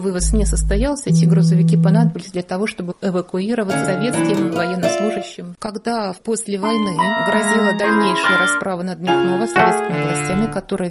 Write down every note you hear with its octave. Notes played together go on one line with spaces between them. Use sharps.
G#1
E3
D3 D#3 C#4 F5
C3 E3 F#3 A#3 D4
D#2 D3
B4 F5
F4 D5 E5
D4 C6
A#3 E5 A#5 B5
G#3
C#4 E4 G#4 C5
D4 A#4 C6 D6
C#3 F4 G#5 F7
A3 F#4 G#4
D3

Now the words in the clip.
вывоз не состоялся. Эти грузовики понадобились для того, чтобы эвакуироваться советским военнослужащим. Когда после войны грозила дальнейшая расправа над Михново советскими властями, которые